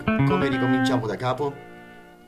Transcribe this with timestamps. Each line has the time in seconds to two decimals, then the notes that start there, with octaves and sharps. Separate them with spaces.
0.08 A3
0.19 C#3
0.30 F#3
0.42 C#4
0.53 C4